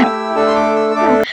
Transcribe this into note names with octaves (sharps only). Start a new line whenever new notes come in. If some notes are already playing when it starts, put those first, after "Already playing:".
Already playing: A3 E4 G4 E6
A3 D4 A4 E6
C6
D6
E6
E6
A3 D4 A4 D6